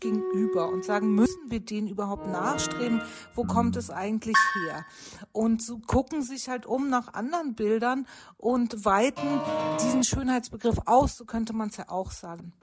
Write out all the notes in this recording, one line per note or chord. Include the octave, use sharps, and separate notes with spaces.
F#4
F2 D#3 D#4
D#5 F5
F#2
C#6 G6 A6 A#6
D3 D4 F4
D#4 F#4
G#2 C3 A#3 F#4 F#5
B2 D#3 C4 A4
E2 G#4
G2 F#3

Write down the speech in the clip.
gegenüber und sagen, müssen wir denen überhaupt nachstreben? Wo kommt es eigentlich her? Und so gucken sich halt um nach anderen Bildern und weiten diesen Schönheitsbegriff aus, so könnte man es ja auch sagen.